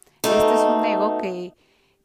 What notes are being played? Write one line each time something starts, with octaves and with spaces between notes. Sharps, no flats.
B2 A3 D#4